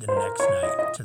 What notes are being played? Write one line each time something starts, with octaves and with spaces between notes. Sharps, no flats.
C5
A#4
C#5
D#5
D#5